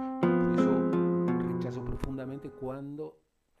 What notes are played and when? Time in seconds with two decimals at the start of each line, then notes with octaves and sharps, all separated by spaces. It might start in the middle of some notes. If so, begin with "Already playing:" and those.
Already playing: C4
0.23 F3 B3
0.58 G#3 C4
0.93 F3
1.28 B2